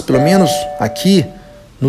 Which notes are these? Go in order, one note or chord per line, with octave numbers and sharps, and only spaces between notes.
D5 F#5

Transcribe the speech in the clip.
pelo menos aqui no